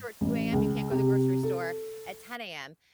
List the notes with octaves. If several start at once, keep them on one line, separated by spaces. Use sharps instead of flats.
A1
C#2
C3
A4